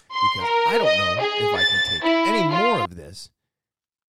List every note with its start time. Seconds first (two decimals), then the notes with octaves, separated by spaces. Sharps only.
0.13 C6
0.44 A#4
0.84 D#5
1.20 G#4
1.56 A6
2.03 E4
2.50 F4